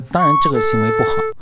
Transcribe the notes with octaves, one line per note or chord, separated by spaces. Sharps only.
C#6
A4